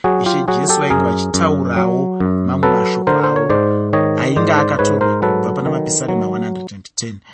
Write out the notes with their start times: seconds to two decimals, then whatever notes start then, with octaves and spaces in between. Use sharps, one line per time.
0.04 F#3 F#4 G#4
0.26 F4 G4
0.48 F#3 F#4 G#4
0.69 G4 A4
0.90 F#2 G#4 A#4
1.34 F#2
1.77 F#3
2.20 F#2
2.63 F#3 A4 B4
3.07 D3 A#4 C5
3.24 C5
3.36 C#5
3.50 G#2 C5 D5
3.93 D#3 C#5 D#5
4.36 G#2 C5 D5
4.58 C5 D5
4.79 G#2 B4 C#5
5.01 A#4 C5
5.22 F#3 A4 B4
5.66 D#3
6.08 F#3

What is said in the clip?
ishe jesu vainge vachitaurawo mamwe mashoko avo ainge akatorwa kubva pana mapisarema 110